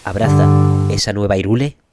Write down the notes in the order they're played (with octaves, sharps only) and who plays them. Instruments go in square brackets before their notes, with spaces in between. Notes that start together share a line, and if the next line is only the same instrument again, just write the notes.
[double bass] G2 D3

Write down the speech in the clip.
abraza esa nueva Irule,